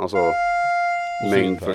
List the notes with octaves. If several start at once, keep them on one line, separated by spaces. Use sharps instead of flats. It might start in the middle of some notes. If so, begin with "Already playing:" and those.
F5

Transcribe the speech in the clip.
Alltså Och mängd synfält.